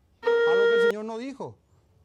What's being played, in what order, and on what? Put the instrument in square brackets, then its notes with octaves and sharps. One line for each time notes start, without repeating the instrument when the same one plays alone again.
[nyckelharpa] A#4